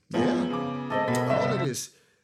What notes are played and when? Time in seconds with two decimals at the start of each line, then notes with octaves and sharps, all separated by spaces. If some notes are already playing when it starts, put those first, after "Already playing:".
0.14 F#2 F3 B3 C#4 G#4
0.50 C#3 D6
0.90 G#3 A3 C4 A4 D#5
1.08 F#4 G#4 A#4 B5
1.30 D2 G2 D3 C4 D5 E5